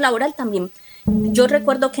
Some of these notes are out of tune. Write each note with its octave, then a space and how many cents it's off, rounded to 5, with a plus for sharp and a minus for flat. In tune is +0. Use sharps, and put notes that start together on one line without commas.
G#3 +45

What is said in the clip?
laboral también, yo recuerdo que